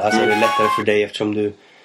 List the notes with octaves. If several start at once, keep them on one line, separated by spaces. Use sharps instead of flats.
F#5
G#5
C#6
C6